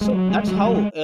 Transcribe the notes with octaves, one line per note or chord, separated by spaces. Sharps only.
G#3
F#3
G#3
G#3
F#3
G#3
F#3
G#3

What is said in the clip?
So, that's how